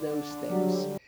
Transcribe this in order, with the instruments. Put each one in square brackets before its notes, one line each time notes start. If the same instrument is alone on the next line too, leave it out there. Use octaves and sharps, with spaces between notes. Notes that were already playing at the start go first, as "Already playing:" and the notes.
Already playing: [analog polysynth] D3
D4
D3
[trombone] F#3 [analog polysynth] G3
[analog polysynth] D3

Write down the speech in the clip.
those things.